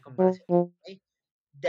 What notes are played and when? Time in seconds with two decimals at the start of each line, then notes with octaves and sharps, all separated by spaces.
0.19 F#3
0.50 F3